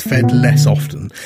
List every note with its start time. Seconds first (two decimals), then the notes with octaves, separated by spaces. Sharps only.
0.06 A3
0.15 A#2
0.24 B3
0.32 D3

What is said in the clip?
fed less often,